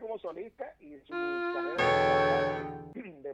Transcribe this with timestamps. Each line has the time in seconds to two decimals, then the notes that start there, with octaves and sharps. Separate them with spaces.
1.12 F4
1.79 E2 B2 D3 B3 A4 C#5 G5